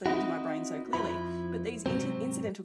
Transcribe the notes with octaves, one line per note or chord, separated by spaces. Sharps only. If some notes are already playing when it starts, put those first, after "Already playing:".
C4 D#4 E4 F#4
F2 F3 E4 B5
G#2 C3 F#3 C4